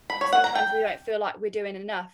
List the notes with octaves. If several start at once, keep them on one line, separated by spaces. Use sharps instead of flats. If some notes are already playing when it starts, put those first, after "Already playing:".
B5
C#5
F#5
A#5
G5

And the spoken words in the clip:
sometimes we don't feel like we're doing enough.